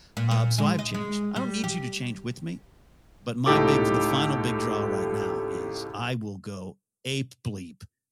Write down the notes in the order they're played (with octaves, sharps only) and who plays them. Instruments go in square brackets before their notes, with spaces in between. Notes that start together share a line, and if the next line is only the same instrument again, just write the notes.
[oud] A#2
A#2
G#3
D#5
G#3
G3
G4
[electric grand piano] C#2 A2 D#4 G4 A4 D6